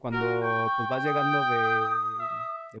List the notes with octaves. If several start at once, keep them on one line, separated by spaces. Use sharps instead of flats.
F#4 A#4
G5 C#6
D#6
E5